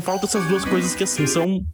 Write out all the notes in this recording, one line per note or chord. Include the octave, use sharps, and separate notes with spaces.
F#5 G5
F#3 G3 C#4 G#5 D7
B3 C4 D#4 B4
C4 D4 F4 G4 G#4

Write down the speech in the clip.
falta essas duas coisas que assim são